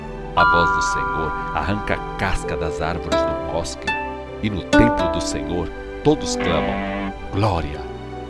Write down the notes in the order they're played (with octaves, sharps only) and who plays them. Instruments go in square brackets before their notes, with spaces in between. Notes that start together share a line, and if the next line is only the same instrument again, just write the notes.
[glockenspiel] B5 D6 F6
[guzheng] E4
A5
D4
E4
[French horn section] B3
[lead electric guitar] C2 G2